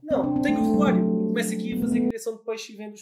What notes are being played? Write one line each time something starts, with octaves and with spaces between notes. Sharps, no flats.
C4
D4
C4
A3
A3
G3
F#3
B3
A3
B3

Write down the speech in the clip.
não, tenho um aquário e começo aqui a fazer criação de peixe e vendo os